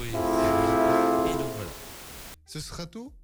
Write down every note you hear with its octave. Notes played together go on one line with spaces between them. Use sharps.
C3 A3 E4 F4 G#4